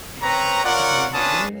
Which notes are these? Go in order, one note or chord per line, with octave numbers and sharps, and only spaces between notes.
C4 B4 C#5 A#5
F4 A#4 C#5 D5 F#5
C#4 D4 F4 B4 A5 D#6